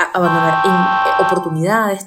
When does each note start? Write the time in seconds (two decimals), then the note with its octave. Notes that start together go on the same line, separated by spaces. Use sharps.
0.24 G5 A5 C6 C#6 E6 G6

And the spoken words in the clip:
abandonar oportunidades